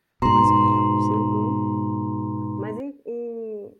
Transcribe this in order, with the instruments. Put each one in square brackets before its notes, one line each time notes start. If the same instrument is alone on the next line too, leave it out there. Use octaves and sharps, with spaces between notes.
[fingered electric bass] G#2 B2 [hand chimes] A#5 C6